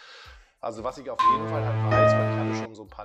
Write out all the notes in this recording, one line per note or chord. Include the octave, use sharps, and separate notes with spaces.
A2 C6
D#5